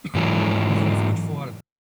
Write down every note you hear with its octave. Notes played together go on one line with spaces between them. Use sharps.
G#2 E3 F#3